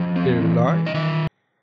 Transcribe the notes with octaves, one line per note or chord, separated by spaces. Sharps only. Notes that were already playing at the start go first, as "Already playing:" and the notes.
Already playing: F3 D#5
C4
E3
E3
D#5
D#3 E5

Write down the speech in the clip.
Airline.